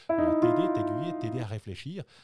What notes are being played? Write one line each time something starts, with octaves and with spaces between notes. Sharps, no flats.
E4
D#4
E4
F4